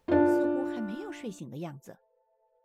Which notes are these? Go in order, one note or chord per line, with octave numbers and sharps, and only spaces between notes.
D4 F4